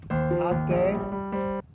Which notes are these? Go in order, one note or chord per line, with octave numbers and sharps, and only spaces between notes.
D#2 C5
F3
D#2
A#1
G3
G3
G3 C5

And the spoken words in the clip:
até